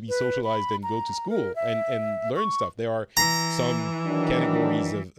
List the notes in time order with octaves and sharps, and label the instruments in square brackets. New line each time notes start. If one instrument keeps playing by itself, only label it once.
[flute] B4
B5
A#5
A#4
E5
C#6
[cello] E3 [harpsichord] A#5
[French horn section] D#3 F#3 D4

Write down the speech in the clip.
be socialized and go to school and, and learn stuff. There are some categories of,